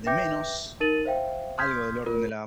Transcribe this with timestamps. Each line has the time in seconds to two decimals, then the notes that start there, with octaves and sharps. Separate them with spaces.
0.06 B4 E5 G5 D6 G6 A#6
0.80 D#4 A#4 A6 D#7 F#7
1.05 C5 E5 F5 G5
1.58 C6 D#6 F6 G6 G#6 B6
2.06 F4 A#4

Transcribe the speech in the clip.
de menos algo del orden de la